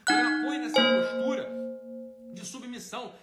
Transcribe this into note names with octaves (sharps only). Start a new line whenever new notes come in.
D#4 F#5 F#6
A#3 C5 G#5